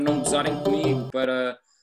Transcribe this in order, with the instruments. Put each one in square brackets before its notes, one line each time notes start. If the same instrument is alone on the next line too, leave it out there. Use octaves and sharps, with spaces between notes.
[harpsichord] D3
D2
D3
G3
C3